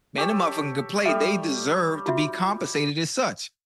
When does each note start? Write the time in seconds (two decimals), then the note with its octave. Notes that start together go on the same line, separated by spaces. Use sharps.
0.18 G4 A4 C#5 G#5
1.05 G3 A4 E5
2.06 F4 F#4 E5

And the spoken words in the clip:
Man, the motherfucking could play. They deserve to be compensated as such.